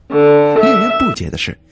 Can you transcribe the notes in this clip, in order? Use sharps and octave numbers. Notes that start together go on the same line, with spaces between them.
D3
E5